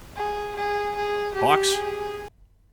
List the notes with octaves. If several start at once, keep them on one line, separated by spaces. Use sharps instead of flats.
G#4
G#4
G#4
G4
G#4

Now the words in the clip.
Hawks